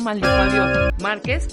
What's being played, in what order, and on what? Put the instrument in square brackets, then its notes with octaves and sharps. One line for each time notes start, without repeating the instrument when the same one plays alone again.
[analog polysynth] C2 C4 D5 F6 G#6 D#7